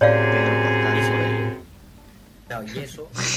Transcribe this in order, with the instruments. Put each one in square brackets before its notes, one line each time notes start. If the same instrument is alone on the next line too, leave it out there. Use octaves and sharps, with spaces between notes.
[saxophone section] F#2 C3 G#4 [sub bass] A2 [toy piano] C#5 D5 F5